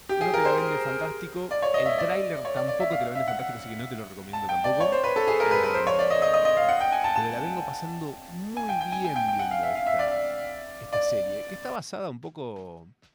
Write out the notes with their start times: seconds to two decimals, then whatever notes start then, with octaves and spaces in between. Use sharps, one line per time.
0.09 G4
0.21 G#4
0.34 A#4
0.45 C5
1.51 D5
1.62 C#5
1.74 D#5
1.86 E5
1.98 D5
2.45 C#5
2.56 D5
2.68 D5
2.80 E5
2.92 F5
3.04 F5
3.15 E5
3.28 F#5
3.39 F#5
4.33 A5
4.49 G5
4.64 D5
4.80 C#5
4.92 C5
5.04 B4
5.16 A4
5.27 G#4
5.40 A#4
5.51 B4
5.63 B4
5.74 C5
5.87 C#5
5.99 D5
6.11 D#5
6.22 D#5
6.34 D#5
6.45 D#5
6.57 F5
6.69 F#5
6.81 G5
6.92 G#5
7.04 A5
7.16 A5
8.57 G#5
8.69 G5
8.81 G5
8.92 G#5
9.04 G#5
9.16 G5
9.28 G5
9.39 F#5
9.51 F5
9.63 E5
9.75 F5
9.86 E5
9.99 D5
10.93 D5